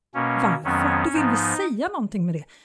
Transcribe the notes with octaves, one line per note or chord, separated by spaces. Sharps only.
B2 A#3 C#4
F2 D#3 F#3 B3 C#4
G#2 F3 B3 D#4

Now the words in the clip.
varför. Då vill vi säga någonting med det.